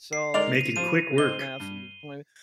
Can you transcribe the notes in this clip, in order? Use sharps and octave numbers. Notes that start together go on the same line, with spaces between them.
C7
G#3 D#4 A#4 D5 F7
D#7
F3 D#7
C4 D#4 G7
G2